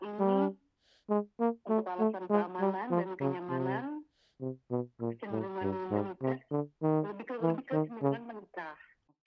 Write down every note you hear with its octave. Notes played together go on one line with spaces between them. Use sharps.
G3
G#3
A#3
A3
A3
G#3
G3
F3
C#3
C3
C3
B2
A#2
A2
G2
G#2
C3
D3
D#3
E3
D#3
C#3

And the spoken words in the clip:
ini untuk alasan keamanan dan kenyamanan kecenderungan menikah lebih ke lebih ke cenderungan menikah. Oke.